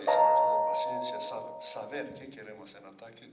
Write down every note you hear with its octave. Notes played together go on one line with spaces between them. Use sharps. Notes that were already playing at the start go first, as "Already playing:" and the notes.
B4 C#5 D#5 F5 A5 A#5